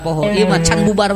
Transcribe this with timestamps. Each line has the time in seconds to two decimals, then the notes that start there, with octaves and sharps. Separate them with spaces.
0.23 G#3
0.37 F#3
0.50 E3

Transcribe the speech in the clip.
poho. Iya mah can bubar